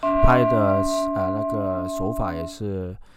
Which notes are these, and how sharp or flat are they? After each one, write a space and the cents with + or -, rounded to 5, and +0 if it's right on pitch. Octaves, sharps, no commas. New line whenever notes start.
D4 -45 E5 -10 C6 +20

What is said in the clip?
拍的呃那个手法也是